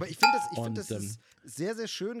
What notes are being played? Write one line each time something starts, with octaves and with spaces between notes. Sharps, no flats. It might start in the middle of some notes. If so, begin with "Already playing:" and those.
G#5 A5 F6